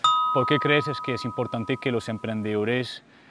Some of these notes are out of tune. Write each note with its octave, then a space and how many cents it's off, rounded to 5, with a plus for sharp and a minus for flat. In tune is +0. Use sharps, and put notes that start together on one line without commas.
B5 +0 D#6 +25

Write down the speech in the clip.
¿Por qué crees es que es importante que los emprendedores